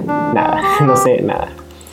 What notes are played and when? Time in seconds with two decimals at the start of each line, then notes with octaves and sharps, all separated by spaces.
0.08 D4
0.35 D#4
0.62 G4
0.73 G#4
0.86 G4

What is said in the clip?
nada, no sé, nada.